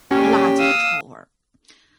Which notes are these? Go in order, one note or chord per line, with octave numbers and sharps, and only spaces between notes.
A#3 C#4 G4 G#4 D5
F5 D#6 E6